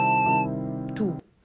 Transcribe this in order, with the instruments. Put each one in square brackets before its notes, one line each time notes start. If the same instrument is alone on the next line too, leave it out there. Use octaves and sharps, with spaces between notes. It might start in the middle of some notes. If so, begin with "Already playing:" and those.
Already playing: [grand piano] C3 D#3 G3 C4 E4 [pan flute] A5
[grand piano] C3 D#3 G3 C4 E4